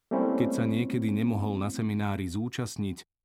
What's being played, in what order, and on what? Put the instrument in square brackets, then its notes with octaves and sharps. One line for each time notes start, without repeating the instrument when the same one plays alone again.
[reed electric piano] G3 A3 A#3 C4 C#4 E4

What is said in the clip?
Keď sa niekedy nemohol na seminári zúčastniť,